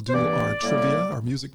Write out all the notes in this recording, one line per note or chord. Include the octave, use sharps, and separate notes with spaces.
C5
G2 E3 A#3 D5
A2 G3 A#3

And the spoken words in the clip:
do our trivia, our music